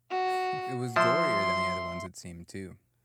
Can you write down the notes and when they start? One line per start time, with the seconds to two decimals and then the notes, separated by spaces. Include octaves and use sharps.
0.11 F#4
0.96 F3 E5 C6